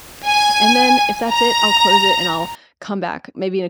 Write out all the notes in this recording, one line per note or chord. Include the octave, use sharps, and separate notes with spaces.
G#5
A#5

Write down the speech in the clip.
And then if that's it, I'll close it and I'll come back maybe in a